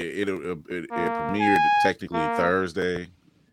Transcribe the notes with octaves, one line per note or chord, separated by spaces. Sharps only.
A#3
G#5
A#3